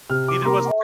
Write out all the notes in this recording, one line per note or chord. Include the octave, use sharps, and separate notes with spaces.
C3 F6
D6
C6
A#3 A#5